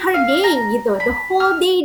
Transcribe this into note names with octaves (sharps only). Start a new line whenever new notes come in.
F5
A#5
B5
F6